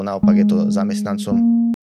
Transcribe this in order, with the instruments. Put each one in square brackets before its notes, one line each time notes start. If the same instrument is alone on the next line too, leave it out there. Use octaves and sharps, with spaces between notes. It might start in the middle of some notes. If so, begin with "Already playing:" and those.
[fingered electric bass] G#3
A#3